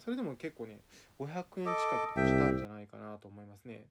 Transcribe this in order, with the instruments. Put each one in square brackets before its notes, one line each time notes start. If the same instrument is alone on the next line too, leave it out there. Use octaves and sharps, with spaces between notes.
[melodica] A4 D#5 D6
[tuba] C2 [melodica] E5 G5